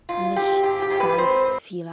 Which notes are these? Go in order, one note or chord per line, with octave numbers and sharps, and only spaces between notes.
G#2 F4
C4 G4
G#2 G4
G4
G#2
B4
C4 C5